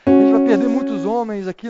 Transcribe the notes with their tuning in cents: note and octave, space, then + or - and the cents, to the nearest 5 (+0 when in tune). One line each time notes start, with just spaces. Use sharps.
C#4 -10 F#4 +0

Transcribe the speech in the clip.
gente vai perder muitos homens aqui.